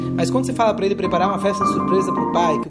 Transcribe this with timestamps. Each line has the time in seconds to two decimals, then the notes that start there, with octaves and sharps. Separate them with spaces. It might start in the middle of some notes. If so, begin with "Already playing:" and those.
Already playing: C3 F3 C4 D#4 D6
0.48 D#3 A#3 D#4
1.04 D#3 G3 D4 C6
1.23 D6
1.42 C6
1.61 D3 G3 C4 D#4 D6
1.80 C6
1.99 C6
2.17 F3 A#3 D4 A#5
2.36 C6